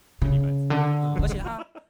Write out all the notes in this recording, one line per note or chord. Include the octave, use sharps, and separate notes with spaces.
C#3
D3
D3
E3